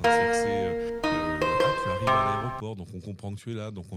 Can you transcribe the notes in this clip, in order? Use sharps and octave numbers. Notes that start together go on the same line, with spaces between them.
A#3
D#4
C5
C5
C3